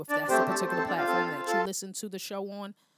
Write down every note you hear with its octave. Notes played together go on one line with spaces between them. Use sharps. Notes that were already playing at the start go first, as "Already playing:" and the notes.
D4 D5
A3 C4 G4 C5
A4
C4 A4 C5
C5
D4 D5
F4 F5
C4 A4
F4 A4